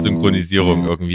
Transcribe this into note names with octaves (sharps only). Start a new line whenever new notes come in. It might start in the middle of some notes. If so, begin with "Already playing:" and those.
Already playing: E2
F2